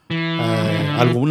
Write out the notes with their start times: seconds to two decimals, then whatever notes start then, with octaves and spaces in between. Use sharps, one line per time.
0.11 E3
0.64 F#3
0.68 E3
0.78 C#3
0.82 D3
0.97 E3